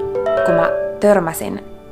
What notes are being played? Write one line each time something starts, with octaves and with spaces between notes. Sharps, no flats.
B4
E5
C#5
D5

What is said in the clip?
kun mä törmäsin